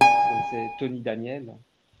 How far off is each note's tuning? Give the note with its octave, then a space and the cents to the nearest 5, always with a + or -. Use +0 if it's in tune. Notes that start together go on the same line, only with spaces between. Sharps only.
G#5 -25